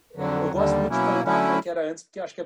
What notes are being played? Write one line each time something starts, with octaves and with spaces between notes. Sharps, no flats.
F2 D3 F#3
D#2 D3 G3
B2 F#3 A#3 C#4 E4
D3 F#3 A3 C#4 E4